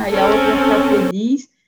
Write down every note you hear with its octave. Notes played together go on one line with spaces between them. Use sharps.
C4 C#4 A4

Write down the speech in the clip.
Aí a outra ia ficar feliz.